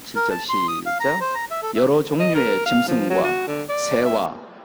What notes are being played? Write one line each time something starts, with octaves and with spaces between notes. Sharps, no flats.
A#4
A5
C6
D#6
F5
A#5
C5
A#5
E5
A4
E5
D#5
A#4
F5
F3
F#3
F#4
D3
D5
E5